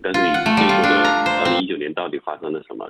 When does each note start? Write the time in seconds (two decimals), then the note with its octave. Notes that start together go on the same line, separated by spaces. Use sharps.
0.14 F4
0.34 F#5
0.46 A3
0.57 G3
0.69 F4
0.83 D4
1.04 A#5
1.26 C5
1.45 C4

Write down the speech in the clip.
但是你最初的二零一九年到底发生了什么？